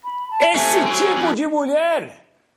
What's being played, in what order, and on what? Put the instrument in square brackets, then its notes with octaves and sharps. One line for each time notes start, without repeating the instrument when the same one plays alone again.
[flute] B5
A5
[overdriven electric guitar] C3 A3 [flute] G#5
[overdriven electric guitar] F#3 C4
F2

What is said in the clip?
Esse tipo de mulher,